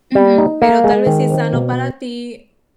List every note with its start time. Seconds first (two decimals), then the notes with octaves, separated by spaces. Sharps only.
0.15 G3
0.38 D#4
0.62 A#3
0.84 G#3
1.06 D#3
1.30 C4
1.53 B2